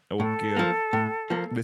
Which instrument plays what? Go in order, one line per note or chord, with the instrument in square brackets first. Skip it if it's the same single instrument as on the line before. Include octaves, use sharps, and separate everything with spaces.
[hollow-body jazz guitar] A2 [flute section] A4
[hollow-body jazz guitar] F3 A#3
A2
F3 A#3